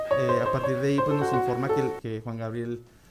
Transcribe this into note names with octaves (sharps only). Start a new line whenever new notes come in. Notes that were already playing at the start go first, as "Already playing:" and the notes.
Already playing: D#5
C#5
C5
C5
C#5
C5
A4
F#4
F#4
A4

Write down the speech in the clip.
Eh, a partir de ahí, pues nos informa que, que Juan Gabriel